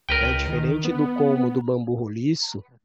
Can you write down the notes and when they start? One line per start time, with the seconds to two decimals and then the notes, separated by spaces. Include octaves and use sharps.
0.09 C#2 A#4 B4 G5
0.48 D#3
0.84 B3